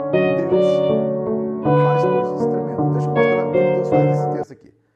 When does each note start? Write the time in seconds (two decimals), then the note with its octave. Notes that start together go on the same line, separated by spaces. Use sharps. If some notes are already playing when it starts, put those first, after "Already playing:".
Already playing: D3 C#4
0.13 F#3 D#5
0.51 F#3 D5
0.89 A3
1.27 A3
1.64 D3 B4
2.03 F#3
2.40 A#3
2.78 D3
3.16 A#3 C#5
3.54 F#3 C5
3.92 D3 C5